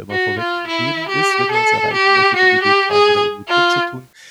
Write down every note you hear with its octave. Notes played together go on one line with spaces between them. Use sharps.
F#4
F4
E4
G4
A4
G4
F#4
G4
G#4
F4